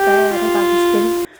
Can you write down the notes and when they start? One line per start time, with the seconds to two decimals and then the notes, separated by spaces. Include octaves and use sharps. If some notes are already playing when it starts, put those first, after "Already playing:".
Already playing: G4
0.33 F4